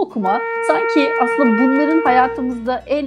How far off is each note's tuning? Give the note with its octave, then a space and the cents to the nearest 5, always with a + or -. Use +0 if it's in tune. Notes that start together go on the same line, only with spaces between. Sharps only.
A#4 -20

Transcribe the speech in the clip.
okuma sanki aslında bunların hayatımızda en